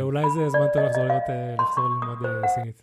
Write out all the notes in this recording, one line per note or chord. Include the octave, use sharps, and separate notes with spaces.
B5
D5
D#5
D#5
F5
C6
C#6
D#6
C5
F#5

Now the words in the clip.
אולי זה זמן טוב לחזור לראות, אה, לחזור ללמוד אה, סינית.